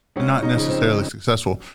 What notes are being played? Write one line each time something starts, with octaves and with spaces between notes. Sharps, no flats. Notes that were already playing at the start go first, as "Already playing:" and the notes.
C#2 C#4
D#4
C#3 F3
C4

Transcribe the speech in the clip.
they're not necessarily successful.